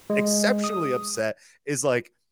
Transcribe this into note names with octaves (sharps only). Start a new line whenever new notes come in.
G#3
D#6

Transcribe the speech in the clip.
exceptionally upset is like